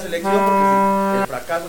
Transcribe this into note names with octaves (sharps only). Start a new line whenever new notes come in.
G3